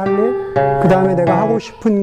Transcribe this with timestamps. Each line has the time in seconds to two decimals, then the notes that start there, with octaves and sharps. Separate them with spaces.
0.06 G4
0.56 C#3
1.27 E3